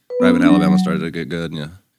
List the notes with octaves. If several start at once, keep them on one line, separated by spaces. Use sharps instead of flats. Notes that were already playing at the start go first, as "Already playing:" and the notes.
B4
B3
C#4
D4
F#3